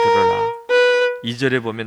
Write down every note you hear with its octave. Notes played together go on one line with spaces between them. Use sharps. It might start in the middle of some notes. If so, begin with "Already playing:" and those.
Already playing: A#4
B4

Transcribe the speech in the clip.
들어라. 2절에 보면